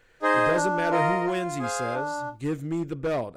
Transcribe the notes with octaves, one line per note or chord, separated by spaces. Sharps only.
D#4 G#4 C5 D#5
D4
F4 A#4 D#5
F4
G#4 C5 F5 G#5
D4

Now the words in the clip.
It doesn't matter who wins, he says. Give me the belt.